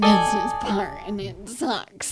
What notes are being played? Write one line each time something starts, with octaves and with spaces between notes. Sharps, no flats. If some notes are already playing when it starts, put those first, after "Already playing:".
A4 D5 D#5 G#5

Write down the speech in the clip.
business part and it sucks.